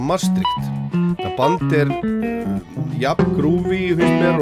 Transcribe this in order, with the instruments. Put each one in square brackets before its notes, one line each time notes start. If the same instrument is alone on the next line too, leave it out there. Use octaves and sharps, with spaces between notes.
[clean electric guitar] F#3
B5
C#2
F3
F#4
A#4
C#3
F4
A3
A#3
G2
[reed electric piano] C3 D#3
[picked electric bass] E1 F3 G3 [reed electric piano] F#4
[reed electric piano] F#4
[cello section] E3 B3